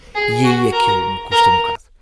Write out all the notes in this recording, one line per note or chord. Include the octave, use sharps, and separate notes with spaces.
G#4
F#4
A#4
A#4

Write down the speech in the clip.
E aí é que eu me custa um bocado.